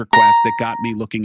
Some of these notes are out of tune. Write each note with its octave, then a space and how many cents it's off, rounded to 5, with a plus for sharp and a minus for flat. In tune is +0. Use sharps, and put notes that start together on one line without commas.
A#5 +0